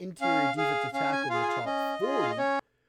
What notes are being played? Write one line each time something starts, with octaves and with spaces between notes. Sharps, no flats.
C#4 F5
G#4 F5
C#4 F5
G#5
F4 G#4 F5
G#5
F5
C#4 D#5
F4 G#4
F5
D#5
C#4 C#5